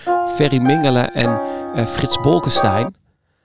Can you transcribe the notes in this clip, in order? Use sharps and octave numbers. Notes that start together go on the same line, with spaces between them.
F4 G#5
G5
C#4 D#4
B5
D#4 G4 C#5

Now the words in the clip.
Ferry Mingelen en uh, Frits Bolkestein.